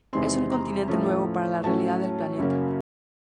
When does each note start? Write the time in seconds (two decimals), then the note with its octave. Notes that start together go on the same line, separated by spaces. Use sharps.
0.13 E2 C3 D#3 G#3 C4 C6
0.51 A#5
0.88 A2 F3 A3 C#4
1.63 A2 F#3 A3 C#4 A5
2.38 F#2 C#3 F#3 A#3 C#4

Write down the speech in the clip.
Es un continente nuevo para la realidad del planeta.